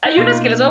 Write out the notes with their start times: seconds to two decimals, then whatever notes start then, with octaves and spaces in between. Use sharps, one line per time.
0.05 D#4
0.17 B2 A#3 D#4 F4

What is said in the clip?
Hay unas que les voy a